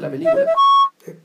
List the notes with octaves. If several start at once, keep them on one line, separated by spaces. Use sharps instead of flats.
E5
C#5
E5
C#6